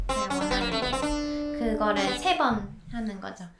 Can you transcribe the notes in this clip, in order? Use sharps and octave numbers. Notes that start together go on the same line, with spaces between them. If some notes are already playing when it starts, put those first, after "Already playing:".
C4
C#4
D4
B3
A#3
A3
B3
C4
D4
C#4
B3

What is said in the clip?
자기가 원하는 대로. 그거를 세 번 하는 거죠.